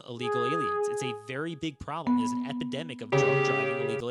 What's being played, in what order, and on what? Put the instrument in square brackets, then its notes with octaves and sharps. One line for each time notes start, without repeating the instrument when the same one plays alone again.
[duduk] G#4
[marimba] B3
[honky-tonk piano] C#3 [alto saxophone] G4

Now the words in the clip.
illegal aliens. It's a very big problem. There's an epidemic of drunk driving illegal